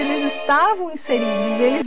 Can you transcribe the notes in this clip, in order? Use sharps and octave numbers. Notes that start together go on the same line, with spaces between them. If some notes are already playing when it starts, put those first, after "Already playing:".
Already playing: C#4 F4 A4 D#5
A3 C#4 E4 G#4 D5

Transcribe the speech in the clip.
eles estavam inseridos, eles